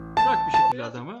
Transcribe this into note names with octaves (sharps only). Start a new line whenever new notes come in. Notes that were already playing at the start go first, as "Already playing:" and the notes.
Already playing: A1
A5
A5